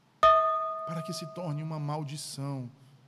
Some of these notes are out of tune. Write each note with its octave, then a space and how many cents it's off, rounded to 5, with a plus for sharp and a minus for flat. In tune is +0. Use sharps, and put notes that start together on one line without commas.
E5 -40 D#6 -15